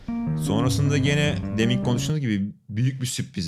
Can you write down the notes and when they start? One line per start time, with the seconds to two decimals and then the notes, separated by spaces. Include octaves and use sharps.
0.08 A#3
0.27 D#3
0.47 C#4
0.67 G#2
0.86 C4
1.05 F3
1.24 G2
1.43 G2
1.62 G3
1.83 C#3